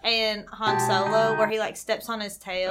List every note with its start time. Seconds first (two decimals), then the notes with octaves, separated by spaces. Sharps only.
0.01 D1
0.67 B2 G#3 F#4 G4 A5
1.06 D3 D#4